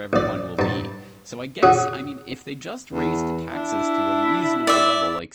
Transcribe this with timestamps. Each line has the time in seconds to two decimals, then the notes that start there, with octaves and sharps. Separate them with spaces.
0.13 A#1 D5
0.59 G2 A5
1.63 C#4 F#4 G#4
2.93 E2
3.55 D4 E4
4.67 D5 E5